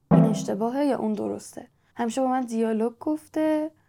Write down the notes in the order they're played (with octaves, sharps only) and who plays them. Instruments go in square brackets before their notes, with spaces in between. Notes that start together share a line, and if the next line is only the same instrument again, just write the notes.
[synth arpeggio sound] D#3 E3 G3 A3 C4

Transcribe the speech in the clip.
این اشتباهه یا اون درسته؟ همیشه با من دیالوگ گفته